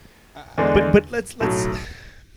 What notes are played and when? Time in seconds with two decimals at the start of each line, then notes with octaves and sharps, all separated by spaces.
0.58 E2 D3 G#3 D4
1.40 B1 A2 F#3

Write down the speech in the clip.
Uh, But but let's let's.